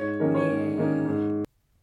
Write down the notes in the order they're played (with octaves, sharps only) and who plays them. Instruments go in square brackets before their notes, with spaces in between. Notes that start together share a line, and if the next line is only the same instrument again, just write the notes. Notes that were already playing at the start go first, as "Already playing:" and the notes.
Already playing: [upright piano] G#2 C#5
D#3 A#3 C#4 A#4
C#5
G#2
D#3 A#3 C#4
G#2